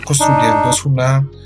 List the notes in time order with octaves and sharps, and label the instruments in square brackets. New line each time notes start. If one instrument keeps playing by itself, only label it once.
[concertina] D4 D#4